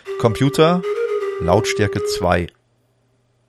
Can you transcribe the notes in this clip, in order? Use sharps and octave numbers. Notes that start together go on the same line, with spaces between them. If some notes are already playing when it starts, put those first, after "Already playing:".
G4
G#4
A#4
G#4
G4
G#4